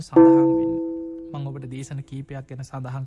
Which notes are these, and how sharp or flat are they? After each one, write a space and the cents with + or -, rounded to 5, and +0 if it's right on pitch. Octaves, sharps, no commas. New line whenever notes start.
E4 +0 B4 +35